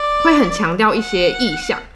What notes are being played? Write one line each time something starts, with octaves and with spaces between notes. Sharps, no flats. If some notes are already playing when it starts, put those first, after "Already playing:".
Already playing: D5
F#5